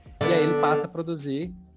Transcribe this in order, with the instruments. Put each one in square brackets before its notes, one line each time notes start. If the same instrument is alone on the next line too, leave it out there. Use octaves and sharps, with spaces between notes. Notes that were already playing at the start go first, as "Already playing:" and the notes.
[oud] D3 B3